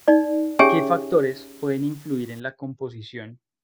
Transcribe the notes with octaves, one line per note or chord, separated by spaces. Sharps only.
D#4 D5
C#4 G4 G#4 C#5 E5 G#5